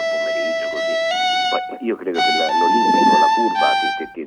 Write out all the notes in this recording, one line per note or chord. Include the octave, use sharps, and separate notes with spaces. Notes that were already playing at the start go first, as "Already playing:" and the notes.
Already playing: E5
E5
F#5
F#5
A5
G5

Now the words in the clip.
il pomeriggio, così. Poi io credo che l'Olimpico, la curva ti, ti, ti